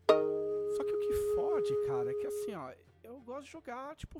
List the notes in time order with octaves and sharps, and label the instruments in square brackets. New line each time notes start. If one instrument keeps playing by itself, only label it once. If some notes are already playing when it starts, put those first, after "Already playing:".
[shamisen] D#3 A#4 D#5 [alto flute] G#4